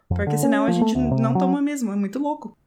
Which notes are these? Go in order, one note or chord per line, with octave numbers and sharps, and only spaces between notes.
F2
D3
C#4
F3
A3
D2
C3
F#3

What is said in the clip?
Porque senão a gente não toma mesmo, é muito louco.